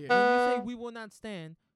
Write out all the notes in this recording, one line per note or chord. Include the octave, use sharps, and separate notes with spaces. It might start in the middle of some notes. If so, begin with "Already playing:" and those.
B3